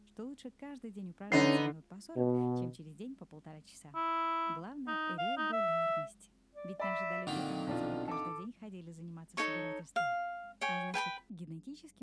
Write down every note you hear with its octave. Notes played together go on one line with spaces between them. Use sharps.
D3 B3 C#4 D#4 C7
B2
E4
D#4
F5
D#4
E5
D5
D5 E5 B5
A#2 D3 D#3 C4
B1 D4 F4
A4 D6
D#4 A4 C#5 C#6
F5
C#5 G5 G#5
B4 G5 G#5 B5